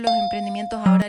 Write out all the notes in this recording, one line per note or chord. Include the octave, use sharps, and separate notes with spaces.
F5
F#3